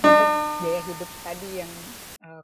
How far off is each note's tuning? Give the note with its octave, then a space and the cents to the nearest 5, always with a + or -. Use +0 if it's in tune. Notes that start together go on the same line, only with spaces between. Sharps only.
D4 +45